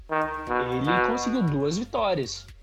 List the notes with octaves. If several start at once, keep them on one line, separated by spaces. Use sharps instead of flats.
D#3
B2
B2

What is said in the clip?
ele conseguiu duas vitórias.